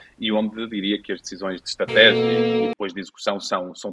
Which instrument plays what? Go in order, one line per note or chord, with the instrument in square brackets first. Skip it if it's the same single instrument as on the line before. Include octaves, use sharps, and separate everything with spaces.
[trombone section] B2 [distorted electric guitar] A#3 [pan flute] A4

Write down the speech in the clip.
e onde diria que as decisões de estratégia e, e, depois de execução são, são